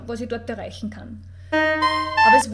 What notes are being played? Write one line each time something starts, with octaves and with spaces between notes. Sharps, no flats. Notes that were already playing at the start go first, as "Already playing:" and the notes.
D#4
C6
A5